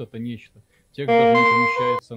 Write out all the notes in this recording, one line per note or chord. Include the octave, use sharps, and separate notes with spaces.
A#3
C6
B4